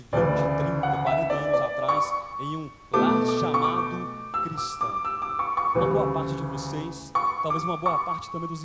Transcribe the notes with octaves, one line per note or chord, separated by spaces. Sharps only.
D2 C#3 E3 D5
F#5
E5
D5
D5
C#6
B2 A3 D6
D6
C#6
D6
E6
D6
D6
E6
D6
C#6
C#6
D2 C#3 E3 G3
C#6
D6
C#6